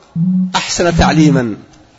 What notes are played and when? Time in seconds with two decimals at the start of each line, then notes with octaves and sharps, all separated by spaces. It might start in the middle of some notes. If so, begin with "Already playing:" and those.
0.16 E3
0.23 F#3
0.92 E3
1.02 F#3
1.13 E3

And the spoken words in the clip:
أحسن تعليما